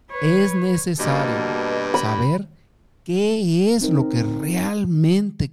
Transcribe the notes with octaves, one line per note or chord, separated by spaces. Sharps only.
B4 C#5
G2 B2 A#3 A4
B5
C4 D#4 A#4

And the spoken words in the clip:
Es necesario saber qué es lo que realmente